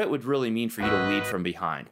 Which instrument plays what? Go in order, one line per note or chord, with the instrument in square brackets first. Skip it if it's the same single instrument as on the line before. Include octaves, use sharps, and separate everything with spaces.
[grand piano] G#1 F#4 E6 [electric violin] B4 D#5